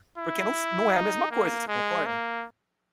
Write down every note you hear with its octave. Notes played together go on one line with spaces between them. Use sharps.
E4
D#4
A#3
G#3
A#3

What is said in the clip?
Porque não, não é a mesma coisa, você concorda?